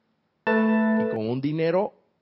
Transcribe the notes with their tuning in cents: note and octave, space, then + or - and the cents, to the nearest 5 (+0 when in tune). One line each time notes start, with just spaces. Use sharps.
A3 +0 B4 +0 A5 +10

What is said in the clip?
Y con un dinero,